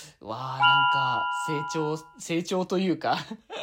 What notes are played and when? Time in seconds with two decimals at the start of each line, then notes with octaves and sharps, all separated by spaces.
0.60 G#5 B5 F6 F7 F#7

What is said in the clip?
わあなんか、成長、成長というか